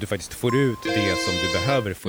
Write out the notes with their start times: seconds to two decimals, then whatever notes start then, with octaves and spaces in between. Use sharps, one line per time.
0.49 C6
0.85 E4 A#4 C5 F5